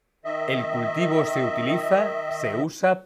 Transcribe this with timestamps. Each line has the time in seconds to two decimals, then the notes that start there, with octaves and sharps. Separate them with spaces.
0.25 D#3 D#5 E5